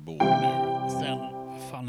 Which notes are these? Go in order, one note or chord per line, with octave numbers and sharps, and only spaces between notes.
C3 E3 G3 C4 E4 G5